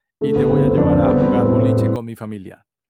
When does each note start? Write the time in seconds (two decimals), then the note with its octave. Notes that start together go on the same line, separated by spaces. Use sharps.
0.21 D3 A3
0.35 G1 B3
0.49 G1 C4
0.63 D3 C4
0.77 F2 D4
0.91 G1 C4
1.05 G3 B3
1.20 C4 D4
1.33 A2 C4
1.48 A2
1.61 A2
1.76 G3